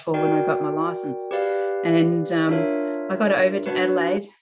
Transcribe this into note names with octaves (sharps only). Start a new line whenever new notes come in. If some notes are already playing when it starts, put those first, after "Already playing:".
F#4 A#4 D5 G5
G4 B4 D5 F5
D4 F4 A#4 C#5 E5
D4 F#4 B4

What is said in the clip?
for when I got my license. And um, I got over to Adelaide